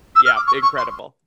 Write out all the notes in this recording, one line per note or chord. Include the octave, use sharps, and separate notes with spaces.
E6
F6
D6
C#6
C#6
C6